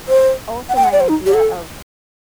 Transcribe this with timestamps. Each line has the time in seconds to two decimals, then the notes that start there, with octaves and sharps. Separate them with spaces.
0.08 C5
0.69 F#5
0.76 G5
0.84 F#5
0.93 D5
1.00 C5
1.08 D#4
1.26 G4
1.34 A4